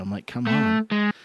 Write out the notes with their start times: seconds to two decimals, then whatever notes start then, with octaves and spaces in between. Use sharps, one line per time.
0.47 A3
0.91 G#3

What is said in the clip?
I'm like, come on.